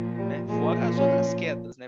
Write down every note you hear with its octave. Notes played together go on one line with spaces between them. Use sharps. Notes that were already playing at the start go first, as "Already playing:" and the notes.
Already playing: A#2 F3
G3
A#2 F3 G#3
C#4